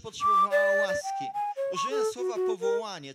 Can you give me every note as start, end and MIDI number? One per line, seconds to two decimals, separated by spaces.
0.21 0.45 86
0.51 0.85 74
0.88 1.00 74
1.03 1.33 79
1.33 1.52 80
1.57 1.75 73
1.75 1.87 85
1.91 2.08 69
2.18 2.30 66
2.35 2.53 66
2.61 2.77 70